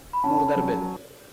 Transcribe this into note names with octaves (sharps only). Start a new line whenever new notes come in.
B5
C#4 F#5 A5
F#3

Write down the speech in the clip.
ಮೂರು ದರ್ಬೆದು